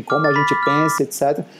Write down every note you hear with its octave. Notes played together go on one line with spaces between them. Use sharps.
D6 F6
A6
B5 B6
D6 F6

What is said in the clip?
como a gente pensa, etc.